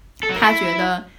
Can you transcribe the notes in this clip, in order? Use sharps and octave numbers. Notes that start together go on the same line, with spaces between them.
A4
F#3
A#4
E4